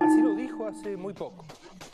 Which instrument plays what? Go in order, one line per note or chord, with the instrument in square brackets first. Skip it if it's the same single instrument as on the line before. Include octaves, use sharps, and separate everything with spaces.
[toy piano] D#4